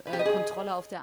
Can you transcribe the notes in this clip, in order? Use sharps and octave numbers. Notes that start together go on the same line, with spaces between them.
B4
G4
D#5
G#4